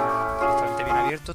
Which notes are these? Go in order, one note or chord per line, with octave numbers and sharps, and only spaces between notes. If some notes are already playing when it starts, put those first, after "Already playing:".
Already playing: A3 C#4 E4 G4
C#4 F4 G#4
C#4 F4 G#4